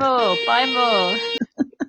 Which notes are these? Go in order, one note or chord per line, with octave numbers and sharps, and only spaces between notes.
A#4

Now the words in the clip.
more, buy more.